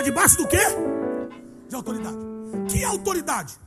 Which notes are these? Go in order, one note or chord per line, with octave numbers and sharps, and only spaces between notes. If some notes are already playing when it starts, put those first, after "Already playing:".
Already playing: C#5
C#5
D5
A4
G4
E4
C#4
B3
A3
G3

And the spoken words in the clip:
debaixo do quê? De autoridade. Que autoridade?